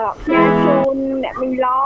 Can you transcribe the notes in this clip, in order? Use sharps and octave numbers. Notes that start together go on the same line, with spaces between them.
E3 G#3 B3 E4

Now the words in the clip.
ញ៉ាជូនអ្នកមីឡ